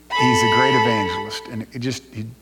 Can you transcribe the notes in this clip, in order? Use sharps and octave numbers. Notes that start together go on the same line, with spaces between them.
A4 B5